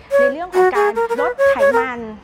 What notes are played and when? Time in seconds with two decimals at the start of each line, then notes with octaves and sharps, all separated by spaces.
0.12 C#5
0.54 F#4
0.75 G#4
0.96 A#4
1.09 A#4
1.17 B4
1.38 C#5
1.59 C#5
1.73 A#4